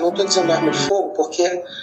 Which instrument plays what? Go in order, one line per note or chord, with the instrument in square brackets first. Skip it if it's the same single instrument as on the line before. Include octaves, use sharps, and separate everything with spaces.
[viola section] F#3 A3 D4 F#4 [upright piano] G3
[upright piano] D3
C#3